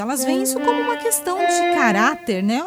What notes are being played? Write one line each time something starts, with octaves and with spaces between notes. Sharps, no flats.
C4
D4
F4